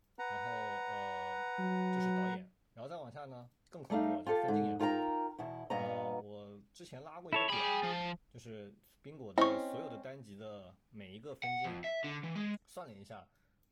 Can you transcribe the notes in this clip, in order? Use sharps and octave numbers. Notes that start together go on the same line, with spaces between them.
B4 F#5 A#5
F#3
G3 A3 D#4 F5
F4 G4 A4 F5
G#2
D#4 F4 A#4 G5 A#5
E2 B2 E4
G2 A#2 B3 D#5 A#5
E4 A4 C#5
G#4 G5 B5
F3
C4 C#4 E4 D#5 C#6
F#5
F2
E5
D3
E3
G#3